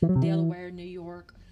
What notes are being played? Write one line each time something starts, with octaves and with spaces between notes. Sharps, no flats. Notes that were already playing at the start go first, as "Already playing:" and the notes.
E3
F#3
C3
E3